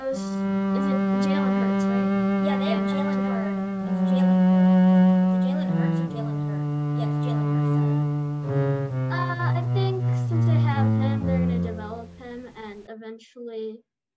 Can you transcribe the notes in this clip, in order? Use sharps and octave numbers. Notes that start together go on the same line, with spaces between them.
G3
F#3
E3
D3
C#3
C3
B2
B2
B2
A#2
A2
F2